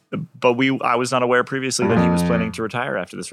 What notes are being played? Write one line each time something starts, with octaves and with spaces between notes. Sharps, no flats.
G2
A#2
F2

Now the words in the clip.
but we I was not aware previously that he was planning to retire after this